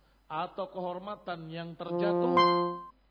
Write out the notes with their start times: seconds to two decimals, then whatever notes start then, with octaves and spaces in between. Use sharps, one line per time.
1.90 F3
2.37 C6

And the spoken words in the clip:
atau kehormatan yang terjatuh